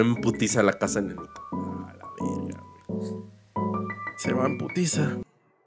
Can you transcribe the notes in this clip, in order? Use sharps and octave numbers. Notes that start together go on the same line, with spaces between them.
D2 C#3 G#3 C#7
B6
C#7
E6
D2 C#3 G#3 F#6
D6
C#6
F#2 D3 G#3 B3 B5
B5
C#6
F#2 D3 G#3 B3 B5
G#2 F#3 A3
G#2 F#3 A3 B5
D6
B6
B6
G#2 F#3 B3 C#7
D7
C#7
G#2 F#3 B3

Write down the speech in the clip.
en putiza la casa de Nenito. A la verga, güey. Se va en putiza.